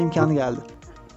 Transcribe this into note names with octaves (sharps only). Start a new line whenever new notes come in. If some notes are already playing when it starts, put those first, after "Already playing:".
Already playing: A#3
A#2